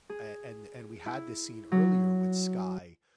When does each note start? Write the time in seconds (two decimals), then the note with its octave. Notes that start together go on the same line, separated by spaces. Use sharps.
0.10 G#4
1.06 E4
1.72 F#3